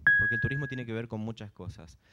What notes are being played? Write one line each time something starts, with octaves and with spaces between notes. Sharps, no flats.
G#6